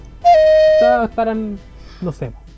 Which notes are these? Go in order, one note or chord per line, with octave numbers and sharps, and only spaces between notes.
F5
D#5